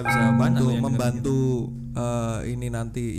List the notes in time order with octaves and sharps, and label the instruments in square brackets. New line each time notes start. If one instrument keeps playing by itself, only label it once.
[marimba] E2 C3 A#3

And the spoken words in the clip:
bisa banyak untuk membantu eh, ini nanti.